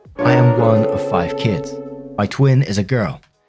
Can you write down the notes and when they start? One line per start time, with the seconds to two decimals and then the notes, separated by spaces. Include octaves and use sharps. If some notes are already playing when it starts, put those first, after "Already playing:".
0.19 B3 D4 F4 A#4 C#5
0.58 C#3 B3 C4 A4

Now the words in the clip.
I am one of five kids. My twin is a girl.